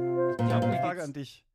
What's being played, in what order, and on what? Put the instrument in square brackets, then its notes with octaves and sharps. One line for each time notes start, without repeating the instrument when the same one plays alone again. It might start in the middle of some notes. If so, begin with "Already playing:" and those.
Already playing: [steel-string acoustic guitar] C3 [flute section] F4
[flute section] C5
[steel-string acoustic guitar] A#2 [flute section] C5
[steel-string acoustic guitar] A#2
[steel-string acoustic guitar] A#2 [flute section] F5
[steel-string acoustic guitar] C3